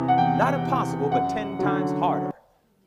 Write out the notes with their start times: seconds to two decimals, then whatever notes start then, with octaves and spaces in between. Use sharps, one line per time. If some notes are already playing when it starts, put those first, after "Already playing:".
Already playing: E2 C3 E3
0.08 F#5
0.18 E2 G5
0.65 C3 E3
1.12 F#2 F#5
1.59 D3 F#3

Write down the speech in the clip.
Not impossible, but 10 times harder.